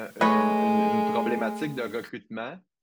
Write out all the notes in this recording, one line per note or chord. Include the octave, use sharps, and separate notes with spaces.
G#3 A3 B4 C#5 D#5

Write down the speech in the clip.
une, une, une problématique de recrutement.